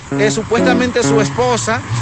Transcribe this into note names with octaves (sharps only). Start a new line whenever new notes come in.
C#3
F#3 C#4 E4
C#3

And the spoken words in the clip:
eh, supuestamente su esposa.